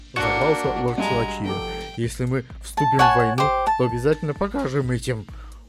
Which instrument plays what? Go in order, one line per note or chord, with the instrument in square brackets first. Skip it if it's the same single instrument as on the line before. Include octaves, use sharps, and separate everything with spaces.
[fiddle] A#3 D4 [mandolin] F#4
[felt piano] G2 A5 [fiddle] G#3 A#5
[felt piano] F1 A4 D6 [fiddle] G5
[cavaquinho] A5
C#5 F#5 G#5 A5
G4 C5
A5